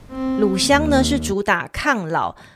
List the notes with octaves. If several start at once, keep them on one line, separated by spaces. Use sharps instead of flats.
C4
D#2